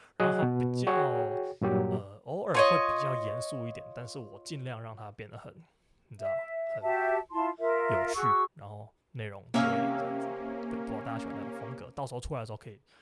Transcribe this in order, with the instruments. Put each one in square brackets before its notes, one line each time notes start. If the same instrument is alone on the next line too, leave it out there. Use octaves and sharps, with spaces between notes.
[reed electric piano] F#3 G#4 D#5 F#6
B2
F#4 G#4 C#5 G5
G2 A#2 F#3 G4
[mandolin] F4 C#5 D#5
[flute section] E5
F#4 G4 E5 A5
E4 F4 A5 C6
F4 A#4 E5
F#4 G#4 C#6 E6
[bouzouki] C3 E5 F5 [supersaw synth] A#3 C#4